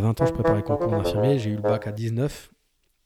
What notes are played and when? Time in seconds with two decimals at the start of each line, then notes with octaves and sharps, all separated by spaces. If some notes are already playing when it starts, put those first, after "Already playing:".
0.20 E3
0.44 E3
0.69 D3
0.80 F3
0.92 E3
1.04 F2
1.16 G#2
1.64 G#2